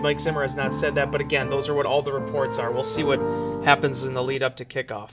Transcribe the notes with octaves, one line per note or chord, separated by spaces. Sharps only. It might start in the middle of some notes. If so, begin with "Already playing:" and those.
Already playing: D2 D3 A3 C4 A5
G5
D2 D3 A3 C4
A2 A3 C4 D5
A2 A3 C4 C5
A#4
A4
A4
G1 G2 F3 A#3 D4 A#4
A#4